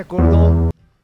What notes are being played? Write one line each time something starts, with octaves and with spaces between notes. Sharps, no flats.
E2